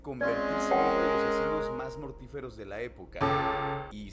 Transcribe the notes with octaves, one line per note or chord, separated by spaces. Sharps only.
G#3 C4 C#4 F4 D5
A#4 C#5 F#5 G5
C#2 C#4 A4 D6